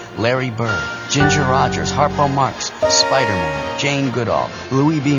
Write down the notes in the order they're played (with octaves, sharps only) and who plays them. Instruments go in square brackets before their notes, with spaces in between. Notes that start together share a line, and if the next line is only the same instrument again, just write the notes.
[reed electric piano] F6
[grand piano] F#1 F#5 A6 [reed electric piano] G4 F#6
[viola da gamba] C#4 [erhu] A#4 [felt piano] D#5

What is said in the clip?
Larry Bird, Ginger Rogers, Harpo Marx, Spider-Man, Jane Goodall, Louis B.